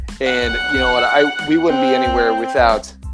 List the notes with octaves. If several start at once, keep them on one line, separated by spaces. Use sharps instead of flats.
F#5
C4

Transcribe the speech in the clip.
And you know what? I we wouldn't be anywhere without